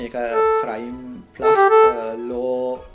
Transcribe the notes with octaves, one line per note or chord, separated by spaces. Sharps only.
A4
A4
G4
A4